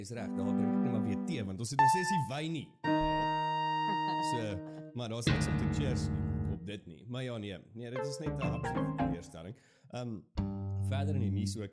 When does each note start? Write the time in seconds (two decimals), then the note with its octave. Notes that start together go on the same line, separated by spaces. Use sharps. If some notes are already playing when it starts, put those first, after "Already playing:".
0.18 G3 B3
1.79 A5
2.84 D#3 D#4 A#5
5.27 F#1 D2 G#2 D#3
7.96 A4 C5
8.26 C#2 D3
8.41 D#2 B2 D3 F3 C6 E7
8.63 A#1 A#4 G5 A#5 G#6
8.75 D#3 G#3 C4 C#4 C5 C6
8.98 A1 E2 D3 C4 F5 G#5
10.38 G2